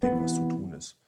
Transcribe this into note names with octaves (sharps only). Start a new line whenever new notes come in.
C3 E3 B3